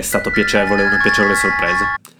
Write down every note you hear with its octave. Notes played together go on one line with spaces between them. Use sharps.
F#6 B6
F6 A6
G#5
A6
F6 G#6
A6
C#6
A6
F6 B6
G#5
C#6 A6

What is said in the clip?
stato piacevole, una piacevole sorpresa